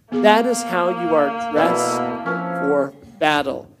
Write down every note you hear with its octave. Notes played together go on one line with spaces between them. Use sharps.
A#3 B3 G#4 D6
B2 C4 E4 A4 B4 D5 D#5
F3 C#4 A#4 B4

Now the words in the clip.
That is how you are dressed for battle.